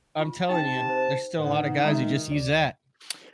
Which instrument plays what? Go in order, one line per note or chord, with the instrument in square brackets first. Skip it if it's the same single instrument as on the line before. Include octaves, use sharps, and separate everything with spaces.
[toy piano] F4 C#6
[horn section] C3 A5 [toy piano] D#4 G#4 G5
[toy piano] C5
[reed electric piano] A2 F#5 [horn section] D#3 [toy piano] B4
[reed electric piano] G#3 D#4 E5 [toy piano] F#4 A#5
[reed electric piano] D2 D5